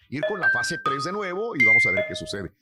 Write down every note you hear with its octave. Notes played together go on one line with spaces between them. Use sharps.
D#5
G6
D#6
C7
D#5